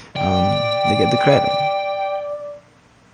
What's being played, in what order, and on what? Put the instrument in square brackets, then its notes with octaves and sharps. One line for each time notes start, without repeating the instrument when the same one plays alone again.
[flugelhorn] D5 [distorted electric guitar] G5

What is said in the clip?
um, they get the credit